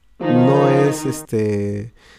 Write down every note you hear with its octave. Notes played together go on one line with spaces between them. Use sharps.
D#3 F3 D#4